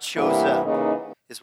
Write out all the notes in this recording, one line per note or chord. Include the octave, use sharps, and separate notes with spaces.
G2 C3 E3 G3 A#3 B3
C#3 E3 A#3 D#4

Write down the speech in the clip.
shows up, is